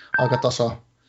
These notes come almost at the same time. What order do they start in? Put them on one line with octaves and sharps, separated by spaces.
G6 A5 A#5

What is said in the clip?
aika tasa,